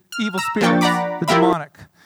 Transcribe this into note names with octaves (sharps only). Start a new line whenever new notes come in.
F6
A#5 E6
F3 A#3 D4 G5 C#6 A6
D5 F#5 A#5 B5 D6
E4 F4 G4 A#4 E5 B5